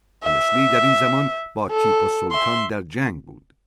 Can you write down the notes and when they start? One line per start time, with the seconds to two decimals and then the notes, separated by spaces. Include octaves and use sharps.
0.23 E5
1.71 A4
2.31 E5 C6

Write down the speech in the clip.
ولسلی در این زمان با تیپ و سلطان در جنگ بود.